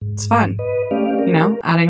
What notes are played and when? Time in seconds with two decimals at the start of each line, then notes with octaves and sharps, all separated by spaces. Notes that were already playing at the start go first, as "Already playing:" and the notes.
0.01 G#2
0.59 B4 D#5
0.91 A3 C#4 G4 D5 F5
1.19 A#4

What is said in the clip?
It's fun, you know, adding